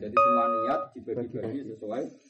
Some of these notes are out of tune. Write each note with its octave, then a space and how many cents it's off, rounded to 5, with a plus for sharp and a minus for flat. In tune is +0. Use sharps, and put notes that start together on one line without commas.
C#5 +20 D#6 +0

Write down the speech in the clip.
Jadi semua niat dibagi-bagi sesuai